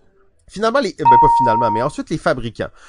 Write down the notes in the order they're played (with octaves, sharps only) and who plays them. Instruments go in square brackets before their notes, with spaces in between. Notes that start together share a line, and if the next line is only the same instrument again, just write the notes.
[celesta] A#5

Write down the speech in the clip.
Finalement, les, euh, ben pas finalement, mais ensuite les fabricants.